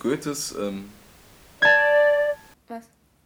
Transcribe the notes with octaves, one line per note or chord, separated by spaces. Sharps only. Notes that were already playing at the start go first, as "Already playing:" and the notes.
D5 A5 G#6